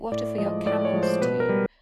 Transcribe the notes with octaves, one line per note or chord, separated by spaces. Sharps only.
A2 D5
F3 G#3 D#5
A2 D5
C#5
F3 G#3
C5
B2 B4
A#4
G3